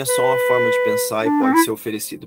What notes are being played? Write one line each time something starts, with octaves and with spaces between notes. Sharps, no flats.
B4
D4
C4
E4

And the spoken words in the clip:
é só uma forma de pensar e pode ser oferecido